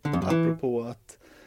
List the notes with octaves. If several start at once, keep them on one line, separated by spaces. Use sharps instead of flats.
D3
F2
F#2
E3